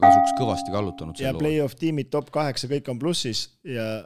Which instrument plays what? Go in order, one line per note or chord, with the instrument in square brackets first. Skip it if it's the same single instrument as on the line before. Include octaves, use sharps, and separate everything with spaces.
[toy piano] C#4 E5 F5 G5 D#6